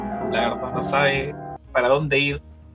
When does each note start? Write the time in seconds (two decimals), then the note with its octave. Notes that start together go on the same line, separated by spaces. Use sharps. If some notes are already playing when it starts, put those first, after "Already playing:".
Already playing: C2 B2 G#3 G5 G#5
0.12 F5
0.21 C2 B2 G#3 E5
0.31 E5
0.39 D#5
0.55 E5
0.73 F#2 D3 F#3 B3 G5
0.86 F5
0.99 G5